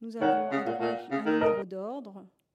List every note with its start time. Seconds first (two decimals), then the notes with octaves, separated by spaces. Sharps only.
0.21 D#3 C#5 F#5
0.51 C#3
0.66 A#2
0.81 A#2
1.11 C#3
1.26 D#3
1.41 A#4 D#5